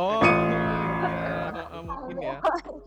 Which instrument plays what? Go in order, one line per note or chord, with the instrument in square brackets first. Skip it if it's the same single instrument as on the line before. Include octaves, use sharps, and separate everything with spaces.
[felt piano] A1 F4 D#6 C#7 D#7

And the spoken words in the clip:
oh ini." iya heeh, mungkin ya